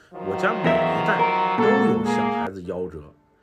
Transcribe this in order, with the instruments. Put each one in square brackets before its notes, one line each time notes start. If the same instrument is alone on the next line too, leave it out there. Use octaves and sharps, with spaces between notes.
[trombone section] D#3 F3 F#3
[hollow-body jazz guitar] E2 A#4 E5
A#4
[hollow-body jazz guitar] A#2 G#3 [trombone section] A#3 F#4 A4
[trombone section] A#3 G#4